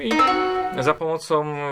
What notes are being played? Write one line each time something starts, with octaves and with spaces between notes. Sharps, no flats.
D#4
C4
F#4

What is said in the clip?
i za pomocą